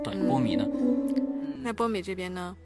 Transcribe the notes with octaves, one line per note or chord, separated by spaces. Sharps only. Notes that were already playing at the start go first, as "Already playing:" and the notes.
Already playing: D4
B3 D4
C#4
B3 D4
C4
B3 C#4
C4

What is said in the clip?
对，波米呢？嗯那波米这边呢？